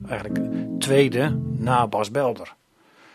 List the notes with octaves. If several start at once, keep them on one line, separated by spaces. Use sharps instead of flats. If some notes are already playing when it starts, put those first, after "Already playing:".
Already playing: C2 A#2 G3
A#2 F3 A3 C4 D#4
F2 C3 D#3 A3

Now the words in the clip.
Eigenlijk tweede na Bas Belder.